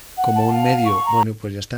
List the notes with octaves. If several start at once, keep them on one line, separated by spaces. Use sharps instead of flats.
F#5
A5
F5
C#6
A#5